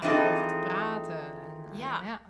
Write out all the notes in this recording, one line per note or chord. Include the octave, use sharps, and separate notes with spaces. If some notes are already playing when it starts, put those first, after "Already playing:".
E3 F3 C4 D#4 G#4 A4